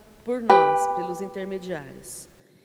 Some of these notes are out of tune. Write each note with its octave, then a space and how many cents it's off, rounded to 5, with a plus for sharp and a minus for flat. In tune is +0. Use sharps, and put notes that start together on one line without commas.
G4 +0 B4 +0 G5 +30